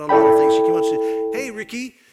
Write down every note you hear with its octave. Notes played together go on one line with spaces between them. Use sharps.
E4 A4 D5 G5 B5